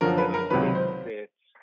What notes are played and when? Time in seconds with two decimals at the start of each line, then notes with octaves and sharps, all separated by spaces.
0.01 F#2 D3 F3 A#4
0.18 B4
0.34 A#4
0.50 C#2 C3 D#3 F#3 B4
0.75 C5